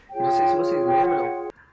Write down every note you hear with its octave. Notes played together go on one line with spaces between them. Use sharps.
F4 G#4 C#5 G5
G5
F#5